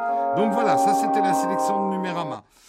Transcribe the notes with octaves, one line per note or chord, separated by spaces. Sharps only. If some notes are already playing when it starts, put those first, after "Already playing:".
Already playing: A#3 G#4 A#4
C#4
C#4 G4
G4
D#3
G4
D#3
G4
D#3 C5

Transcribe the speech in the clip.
Donc voilà, ça c'était la sélection de Numérama.